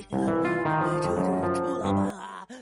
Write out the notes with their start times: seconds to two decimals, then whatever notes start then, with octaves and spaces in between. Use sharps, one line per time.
0.13 C2
0.28 E3
0.45 F4
0.65 D#3
0.81 F3
1.04 F2
1.17 F#2
1.43 F3
1.84 G2